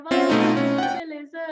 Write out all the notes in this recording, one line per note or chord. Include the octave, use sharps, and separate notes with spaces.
C4 C#4 F4 E5
B2 A3 D#4
C#4
F#5 G5